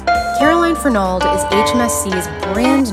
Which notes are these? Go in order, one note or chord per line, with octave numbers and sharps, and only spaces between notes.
F5
D5
D4
D3
G#3
G3
D#4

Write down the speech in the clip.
Caroline Fernald is HMSC's brand